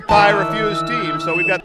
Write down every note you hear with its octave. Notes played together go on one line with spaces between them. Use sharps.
D#3 E3 A5
E6
E7